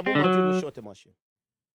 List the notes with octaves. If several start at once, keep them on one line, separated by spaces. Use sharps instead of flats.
C4
D3
F#3